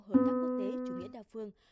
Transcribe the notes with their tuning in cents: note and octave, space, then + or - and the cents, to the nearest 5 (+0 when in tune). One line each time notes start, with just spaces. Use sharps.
B3 +35